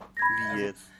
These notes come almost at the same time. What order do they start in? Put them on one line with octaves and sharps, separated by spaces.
A#6 G#6 B5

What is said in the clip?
Wie Also, jetzt?